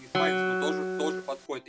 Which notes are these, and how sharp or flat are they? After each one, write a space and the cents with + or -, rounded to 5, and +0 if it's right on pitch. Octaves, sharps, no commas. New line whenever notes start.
F#3 +10